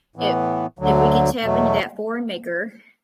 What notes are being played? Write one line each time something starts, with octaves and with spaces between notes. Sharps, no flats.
A2 E3 B3
D2 D3 F#3
E2 B2 F#3 A3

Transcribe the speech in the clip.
if, if we can tap into that form maker,